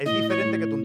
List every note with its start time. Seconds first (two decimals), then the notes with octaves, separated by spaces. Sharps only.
0.06 A2 D#5
0.30 C#5
0.41 A2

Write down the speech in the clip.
és diferent de que tu em